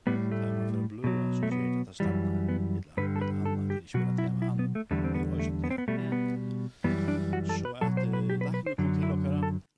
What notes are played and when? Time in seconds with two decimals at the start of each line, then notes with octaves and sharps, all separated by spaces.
0.07 A2 G3 B3
0.32 A3
1.04 B2 F#3
1.43 A3
1.52 B3
2.00 F#2 E3 G3
2.49 B3
2.97 G2 D3 G3 B4
3.16 A4
3.21 B4
3.45 A4
3.70 G4
3.94 B2 F#3 F#4
4.18 E4
4.42 E4
4.59 B3
4.75 A3
4.91 E2 D3 G3 A3
5.04 C4
5.14 B3
5.40 A3
5.64 B3
5.70 C4
5.78 B3
5.88 B2 G3 A3
6.12 B3
6.84 F#2 E3 G3 B3
7.08 D4
7.33 F#4
7.49 A4
7.65 B4
7.81 B2 F#3 A4
7.97 C5
8.13 B4
8.30 G4
8.41 B4
8.54 B4
8.66 C5
8.78 F#2 D3 F#3
9.03 E4
9.43 A4